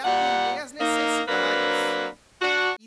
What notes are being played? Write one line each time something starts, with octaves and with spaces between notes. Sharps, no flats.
A#2 G3 F#5
A#3 D#4
F#3 A#3 C4 D4 B4
D4 F#4